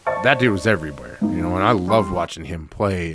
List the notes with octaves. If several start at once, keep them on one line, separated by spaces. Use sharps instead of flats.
C5 D5 D#5 A5 C#6 A6
G2 B3 D#4
G3 C6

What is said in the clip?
that dude was everywhere, you know, and I loved watching him play.